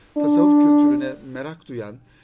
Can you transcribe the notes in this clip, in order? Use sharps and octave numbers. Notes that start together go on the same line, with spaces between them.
D4